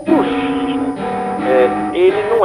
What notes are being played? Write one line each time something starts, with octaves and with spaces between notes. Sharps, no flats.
B2 G#3 C#4 F4 F#4
C4 C#4 F#4 A#4 B4
G3 A#3 B3
G#2 D4 F#4 G4
G#4 D5 D#5 G5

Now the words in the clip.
bruxismo, é, ele não